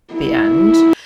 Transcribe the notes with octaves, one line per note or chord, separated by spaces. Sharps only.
E4